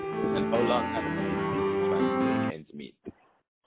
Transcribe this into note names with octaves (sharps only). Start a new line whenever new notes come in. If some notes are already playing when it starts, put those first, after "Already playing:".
Already playing: E3 G4
A3
D4
F2
D4
E3
G3
G2
G4
F3
C4
A2